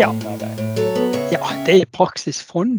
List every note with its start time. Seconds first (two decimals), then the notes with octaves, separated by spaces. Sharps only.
0.02 A2
0.21 A2
0.40 A2
0.58 A2
0.76 F#3 A4 C#5
0.95 B3
1.13 C#3 C#5 E5
1.32 C#3
1.50 C#4 E5 G5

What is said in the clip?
Ja. Eller? Ja, det er i praksis fond.